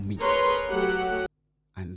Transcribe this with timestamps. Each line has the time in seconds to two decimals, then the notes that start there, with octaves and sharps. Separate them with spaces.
0.20 G#4 A#4 B4 C#5 A#5 C6
0.71 F#3 A3 G4 F#5